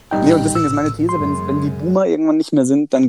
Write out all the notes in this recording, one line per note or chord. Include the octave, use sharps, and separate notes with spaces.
A1 A#2 G3 D#4 G5
E6
F#2 G#3 C6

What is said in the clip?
nee, und deswegen ist meine These, wenn, wenn die Boomer irgendwann nicht mehr sind, dann